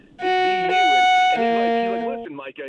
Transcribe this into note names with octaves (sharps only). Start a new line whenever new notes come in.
F#4
F#5
A#3